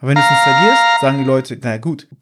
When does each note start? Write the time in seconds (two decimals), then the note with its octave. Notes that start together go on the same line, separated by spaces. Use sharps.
0.16 F5 A#5